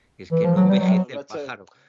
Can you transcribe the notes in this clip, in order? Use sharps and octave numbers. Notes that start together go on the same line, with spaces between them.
E3
F3
F#3
G3
F#3